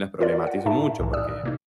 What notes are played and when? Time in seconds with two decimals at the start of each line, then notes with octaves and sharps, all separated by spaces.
0.20 F4 A#4 C#5 D5
0.47 F#5
0.66 A2 D#4 E5 A5 A#5
0.99 C2 A2 E3
1.13 D5 D#6 E6
1.43 C3 A#3 D#4